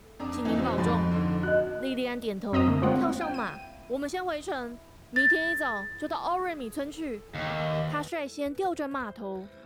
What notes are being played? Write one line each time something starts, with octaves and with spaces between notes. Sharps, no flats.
F2 D4 A#5 D#6
F2 E3 D#4
B2 F#3 C4
F2 G#2 B5 C6 A6
D3
F#4 D#5 F#6
F#2 C4 D#5 A#5 D#6
D3 A3 A#3
G#3 C4 C#4 F4 F#5
G5
D#7
A6
D#2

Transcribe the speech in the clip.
请您保重。莉莉安点头，跳上马，我们先回城，明天一早就到奥瑞米村去。他率先调转马头，